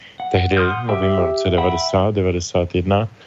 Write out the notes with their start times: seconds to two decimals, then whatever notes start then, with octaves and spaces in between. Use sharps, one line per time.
0.20 F#5
0.57 F#5 C6 D#6 F6 G6
0.89 G4 E5 G5
1.58 E5 F#5 G5 B5